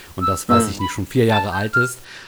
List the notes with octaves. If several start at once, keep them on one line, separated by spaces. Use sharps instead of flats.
E6
E6
B5
A5
G6
F6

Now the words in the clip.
und das, weiß mhm. ich nicht, schon vier Jahre alt ist.